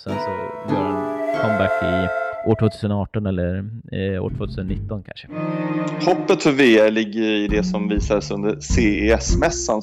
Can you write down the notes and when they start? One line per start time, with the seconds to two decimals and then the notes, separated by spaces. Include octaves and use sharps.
0.09 A3 A#4 B4 E5 A#5
0.68 G3 D4 G#4
1.34 A4 C5 F5 C6 C#6
4.29 C3
4.43 A3
4.55 D#3
4.68 G1
5.30 D#3 F3 D4 D#4 C5 D#5
7.49 F#3
7.96 D2
8.70 D1 C2
9.27 B1 F4